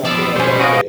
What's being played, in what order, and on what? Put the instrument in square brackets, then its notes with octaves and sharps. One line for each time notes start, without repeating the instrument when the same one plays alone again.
[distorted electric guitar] F3 B3 [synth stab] D5 D6 E6
[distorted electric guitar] B2 [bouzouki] G3 G#5 [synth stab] C#4 C5
[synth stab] F#4 D#6 D7 [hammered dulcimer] C#5 D#5 F5